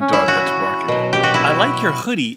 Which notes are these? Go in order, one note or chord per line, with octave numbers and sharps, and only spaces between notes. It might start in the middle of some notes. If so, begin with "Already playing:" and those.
Already playing: C#4
E4
F#4
B2 F#3
G4
F#4
E4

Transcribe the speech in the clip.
dog that's barking. I like your hoodie.